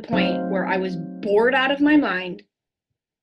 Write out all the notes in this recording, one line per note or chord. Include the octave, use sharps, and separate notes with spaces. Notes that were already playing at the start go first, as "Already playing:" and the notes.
F#3 A3 C4 D#4 C5 F5